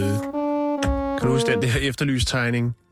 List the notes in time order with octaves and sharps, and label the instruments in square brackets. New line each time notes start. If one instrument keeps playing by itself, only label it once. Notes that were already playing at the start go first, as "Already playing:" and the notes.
Already playing: [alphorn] C#4
D4
C#4
A#3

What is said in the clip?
Øh, kan du huske den der efterlystegning,